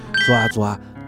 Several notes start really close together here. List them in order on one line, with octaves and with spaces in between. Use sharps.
G6 G7 B6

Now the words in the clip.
主啊主啊，